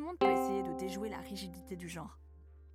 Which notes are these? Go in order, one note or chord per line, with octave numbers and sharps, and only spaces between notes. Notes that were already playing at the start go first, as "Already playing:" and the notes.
C4 G4 F#5